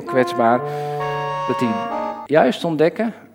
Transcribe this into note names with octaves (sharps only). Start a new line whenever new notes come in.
F4
D3
C#5 A#5
A#3
D4 D#4 G#4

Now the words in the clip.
kwetsbaar, dat die juist ontdekken